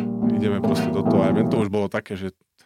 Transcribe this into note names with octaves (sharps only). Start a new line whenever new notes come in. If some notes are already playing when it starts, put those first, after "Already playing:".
Already playing: A#1 A#2 G3
A#1 A#2 G3
B1 A2 E3 G3 A#3
B1 A2 E3 G3 A#3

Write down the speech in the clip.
ideme proste do toho. Aj mne to už bolo také, že